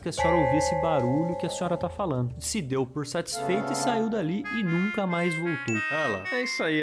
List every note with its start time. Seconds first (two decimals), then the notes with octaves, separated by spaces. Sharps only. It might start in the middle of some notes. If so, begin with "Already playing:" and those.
0.18 C5 C#5 G#5 A5 B6 C7
3.34 D2 C#3 A3 B3 A4 F5
4.45 G#4
4.65 F4
5.09 C5
5.45 C#4
5.74 D#4
6.25 F#4
6.43 C6